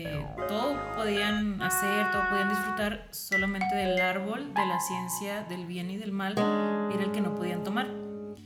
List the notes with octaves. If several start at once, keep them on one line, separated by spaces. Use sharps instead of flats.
A1 D5
F#4 G#4 C#5 D#5 F5
G#1
G#6 F#7
F#4
B6
F#5
C#5
C7
G#5 A5 B5 C6
G#3 C#4 D4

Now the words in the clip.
todo podían hacer, todo podían disfrutar solamente del árbol de la ciencia del bien y del mal, era el que no podían tomar.